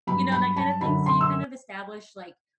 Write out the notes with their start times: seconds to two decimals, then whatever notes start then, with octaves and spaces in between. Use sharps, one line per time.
0.07 G2 F#3 B5
0.32 B5
0.56 A5
0.81 F#2 D3 F#3 B5
1.06 C6
1.21 E6